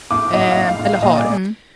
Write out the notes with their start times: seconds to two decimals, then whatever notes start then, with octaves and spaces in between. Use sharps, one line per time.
0.11 A2 D6
0.34 A2 D#5
0.51 F5
0.57 A2
0.68 F5
0.79 A2
0.85 F5
1.02 A#2 D#5
1.16 D5